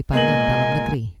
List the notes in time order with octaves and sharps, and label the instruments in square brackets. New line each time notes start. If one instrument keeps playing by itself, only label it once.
[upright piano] E2 A#3 F#7 [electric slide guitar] A#2 G#3 [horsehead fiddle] A#4 G#5 [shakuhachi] D#5